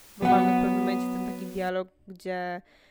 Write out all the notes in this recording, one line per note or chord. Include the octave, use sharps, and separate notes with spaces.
F#3 B3 F#5